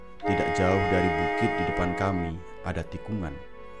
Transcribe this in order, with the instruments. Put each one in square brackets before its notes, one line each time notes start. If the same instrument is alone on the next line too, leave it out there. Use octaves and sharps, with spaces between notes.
[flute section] D#4 G#4 F5